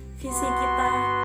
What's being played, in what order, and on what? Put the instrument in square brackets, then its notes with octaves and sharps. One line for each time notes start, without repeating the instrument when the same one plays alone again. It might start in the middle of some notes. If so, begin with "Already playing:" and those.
[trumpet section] B3 F#4 C6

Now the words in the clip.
visi kita